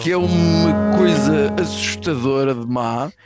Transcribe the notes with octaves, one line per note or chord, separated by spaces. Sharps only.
F#2 G#3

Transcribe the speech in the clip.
que é uma coisa assustadora de má.